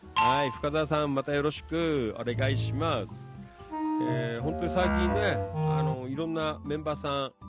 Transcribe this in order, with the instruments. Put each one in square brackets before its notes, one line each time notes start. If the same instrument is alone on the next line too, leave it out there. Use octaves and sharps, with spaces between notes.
[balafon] A5 C6
[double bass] A1
[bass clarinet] D#4
C3
D#2
C#2
G2
D#3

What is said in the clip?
はい、深澤さんまたよろしくお願いします。えー本当に最近ね、あの、いろんなメンバーさん、